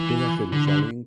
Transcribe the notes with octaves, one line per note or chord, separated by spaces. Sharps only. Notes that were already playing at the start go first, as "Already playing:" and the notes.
Already playing: E3
D3
D3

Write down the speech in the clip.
toda Jerusalén